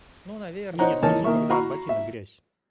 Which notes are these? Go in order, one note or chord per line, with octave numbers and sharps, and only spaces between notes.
D#4 C5 C#5 F#5 A#5
E2 D#4 A#4 C#5 G#5 A5
D#3 A#3 A#4 E5 C#6
F#4 F5 A#5 B5 C#6
E5